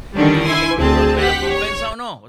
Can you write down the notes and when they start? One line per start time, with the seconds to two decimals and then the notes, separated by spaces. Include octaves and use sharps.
0.15 D3 D#3 G3 C#4 D4
0.45 E4 G#5 C6
0.77 D2 C4 G#4 A5
1.19 G4 F#5 B6
1.51 C#5